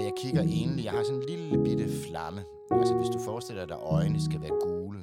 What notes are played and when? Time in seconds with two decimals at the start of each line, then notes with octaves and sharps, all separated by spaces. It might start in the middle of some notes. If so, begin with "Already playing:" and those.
Already playing: F#4
0.32 E2 D#3 F#3
0.92 G#4
1.51 E2 C#3 E3 G#3 B3 G#4
2.71 A#2 A#3 F#4
3.90 D#2 D#3 F#3
4.50 G#4